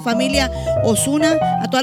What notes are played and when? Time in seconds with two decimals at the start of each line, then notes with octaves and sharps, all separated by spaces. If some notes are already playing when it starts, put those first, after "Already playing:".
Already playing: D#3
0.12 G3 E5
0.19 D#5
0.33 C#2 E5
0.55 C3
0.66 E5
0.76 G#2 D#5
0.98 D#3
1.19 C3 E5
1.31 D#5
1.41 F3 F#5
1.52 G5